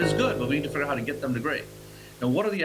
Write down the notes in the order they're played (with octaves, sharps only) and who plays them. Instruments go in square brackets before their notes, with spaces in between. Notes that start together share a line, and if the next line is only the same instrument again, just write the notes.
[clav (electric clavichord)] G#1 F#4 A#5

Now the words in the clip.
is good, but we need to figure out how to get them to great. Now, what are the